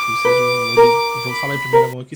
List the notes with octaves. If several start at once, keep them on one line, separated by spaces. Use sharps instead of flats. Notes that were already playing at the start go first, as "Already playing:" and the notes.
Already playing: D6
B4
A#4
B5
A#4